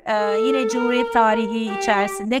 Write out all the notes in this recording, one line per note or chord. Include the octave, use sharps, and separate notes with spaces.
A4
A#4
G4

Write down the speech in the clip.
Ee, yine Cumhuriyet tarihi içerisinde